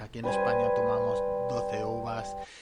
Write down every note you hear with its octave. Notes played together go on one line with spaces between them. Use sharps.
G3 B4 C5 G#5